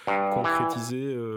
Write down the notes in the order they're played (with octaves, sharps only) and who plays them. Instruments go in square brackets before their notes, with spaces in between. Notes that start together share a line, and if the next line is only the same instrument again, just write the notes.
[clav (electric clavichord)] G2
E3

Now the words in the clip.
concrétiser